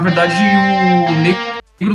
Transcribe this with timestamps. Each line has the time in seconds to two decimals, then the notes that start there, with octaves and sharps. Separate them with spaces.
0.08 C4
1.07 A#3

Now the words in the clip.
verdade, o negro